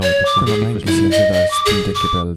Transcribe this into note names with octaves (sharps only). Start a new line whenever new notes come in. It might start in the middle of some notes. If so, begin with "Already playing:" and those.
C#5
D6
G#4
E4
D#5
D#5
D6
G#4
D6